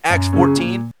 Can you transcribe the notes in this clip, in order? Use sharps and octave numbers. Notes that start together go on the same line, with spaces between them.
F#2
C#3 F#3 C#4
A#2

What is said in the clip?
Acts 14,